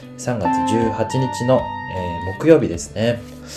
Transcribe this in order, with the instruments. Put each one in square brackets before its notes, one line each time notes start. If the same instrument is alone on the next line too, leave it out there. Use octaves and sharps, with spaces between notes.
[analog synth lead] C4 [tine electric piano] A5
[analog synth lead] A#5